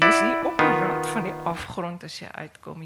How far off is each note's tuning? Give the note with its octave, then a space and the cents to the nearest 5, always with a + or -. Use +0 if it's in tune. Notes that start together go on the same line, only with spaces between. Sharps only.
E4 +0 D5 +15 F#5 +20
D#3 +0 B3 +0 F4 +0